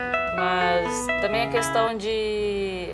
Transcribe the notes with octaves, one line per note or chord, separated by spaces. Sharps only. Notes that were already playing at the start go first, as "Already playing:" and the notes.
Already playing: B3
E5
F#4
A4
B3
E5
C#3
E4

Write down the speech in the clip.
Mas também a questão de...